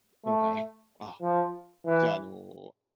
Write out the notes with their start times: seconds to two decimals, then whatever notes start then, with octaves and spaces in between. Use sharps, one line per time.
0.24 A3
1.22 F3
1.86 E3